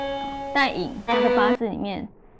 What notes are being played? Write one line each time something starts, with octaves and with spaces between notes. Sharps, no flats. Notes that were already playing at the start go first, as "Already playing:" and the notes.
Already playing: C#4
A#3
B3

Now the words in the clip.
啊，带寅，它的八字里面